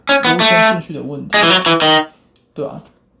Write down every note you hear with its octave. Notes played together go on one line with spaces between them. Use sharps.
C#4
B3
A3
G#3
E3
F#3
E3
D#3